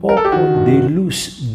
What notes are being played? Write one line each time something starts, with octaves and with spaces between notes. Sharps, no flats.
A#4
A4
G4
D#3 F#4
G2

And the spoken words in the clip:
poco de luz